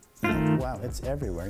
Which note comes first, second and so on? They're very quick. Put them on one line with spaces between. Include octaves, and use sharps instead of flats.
F4 A3 D#3